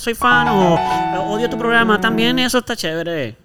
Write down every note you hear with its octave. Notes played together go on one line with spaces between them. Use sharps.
C#6
D#2 G#5 B5
F#5 A5
F#3 E5 G#5
F#5 A5
B5
E3 F#5 A5
E3
A3
F#3
E3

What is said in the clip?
Soy fan o odio tu programa. También eso está chévere.